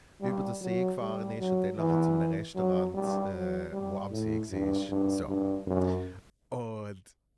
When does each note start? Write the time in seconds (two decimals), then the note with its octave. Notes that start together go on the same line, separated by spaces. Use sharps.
0.21 G3
0.61 F#3
1.00 G3
1.38 F#3
1.78 E3
2.55 F#3
2.94 G3
3.33 F#3
3.72 G3
4.11 A2
4.50 G2
4.89 G2
5.28 G2
5.67 F#2